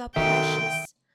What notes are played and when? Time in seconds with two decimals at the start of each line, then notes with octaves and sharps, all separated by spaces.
0.16 D#3 A4 E5 G5